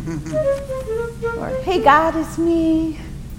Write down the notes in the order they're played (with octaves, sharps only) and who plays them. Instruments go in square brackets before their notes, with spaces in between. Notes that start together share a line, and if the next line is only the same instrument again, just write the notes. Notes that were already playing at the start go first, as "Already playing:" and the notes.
[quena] D#5
C#5
C5
A4
A#4
A#4
C5
A4